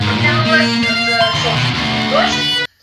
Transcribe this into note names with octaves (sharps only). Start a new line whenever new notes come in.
G#2
A#2
A#3
F5
C6
D#2
B2
D2
B4